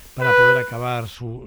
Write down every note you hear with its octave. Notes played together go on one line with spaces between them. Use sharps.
B4